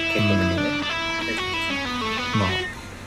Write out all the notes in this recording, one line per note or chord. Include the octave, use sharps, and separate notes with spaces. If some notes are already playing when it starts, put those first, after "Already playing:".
Already playing: E4
D4
D4
E4
E4
F#4
E4
C#4
B3
A3
B3
A3
F#4